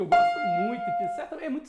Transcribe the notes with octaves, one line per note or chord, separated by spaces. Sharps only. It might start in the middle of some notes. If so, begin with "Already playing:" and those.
F5